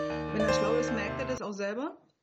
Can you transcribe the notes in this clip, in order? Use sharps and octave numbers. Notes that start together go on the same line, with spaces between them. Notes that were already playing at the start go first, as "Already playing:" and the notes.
Already playing: D#3 D5
D#2
D#3
D5
D#2 C5
D#3
D#2
C3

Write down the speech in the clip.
wenn er schlau ist, merkt er das auch selber.